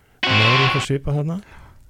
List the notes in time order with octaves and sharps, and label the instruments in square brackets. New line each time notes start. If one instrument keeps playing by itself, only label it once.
[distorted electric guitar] C4 F#4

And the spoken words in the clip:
þannig að það verður eitthvað svipa þarna.